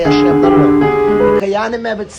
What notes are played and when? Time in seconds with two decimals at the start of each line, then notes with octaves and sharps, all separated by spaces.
0.05 D3 G#4
0.30 D3
0.43 G4
0.56 D3
0.81 D3 G#4
1.07 G#3
1.20 B4